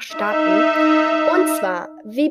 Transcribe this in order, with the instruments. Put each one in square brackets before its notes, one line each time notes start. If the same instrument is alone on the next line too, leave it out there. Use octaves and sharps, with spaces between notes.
[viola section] D#4 E5